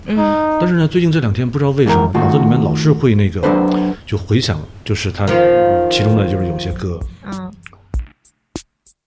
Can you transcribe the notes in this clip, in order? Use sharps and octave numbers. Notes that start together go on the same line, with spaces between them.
D#4
G#2 E3 A#4
D#3 A3 F4 F#4
F#3 A3 D4 A4 B4 C5
D#3 F3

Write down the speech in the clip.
嗯。但是呢，最近这两天不知道为什么，脑子里面老是会那个，就回想，就是他嗯其中的就是有些歌，嗯。